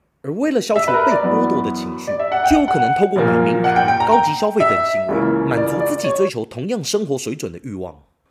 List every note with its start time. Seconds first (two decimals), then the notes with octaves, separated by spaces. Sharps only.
0.76 E5
0.88 B4
0.94 A#4
1.00 B4
1.11 D5
1.23 F#2 E3 B3
2.07 D5
2.20 E5
2.32 F#5
2.44 G5
2.68 F#5
3.16 A#1 A#2 A#3
3.64 F#5
3.76 G5
3.88 G5
4.00 A#5
4.12 G5
4.60 E5
5.09 C#2 C#3 E3 A#3
5.57 D5
5.80 D5
6.04 C#5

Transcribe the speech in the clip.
而为了消除被剥夺的情绪，就有可能透过买名牌、高级消费等行为，满足自己追求同样生活水准的欲望。